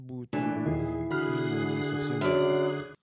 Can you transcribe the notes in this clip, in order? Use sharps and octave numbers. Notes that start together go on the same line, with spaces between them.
A#2 E3 A3 D4
D#2 A#2 D#3 G#4
D3 F#4 G#4 B5 F6 F#6
F#2 D5